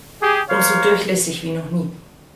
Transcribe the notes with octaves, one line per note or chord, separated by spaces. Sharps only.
G4 G#4
A#4 C5 C#5 F5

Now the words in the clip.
und so durchlässig wie noch nie.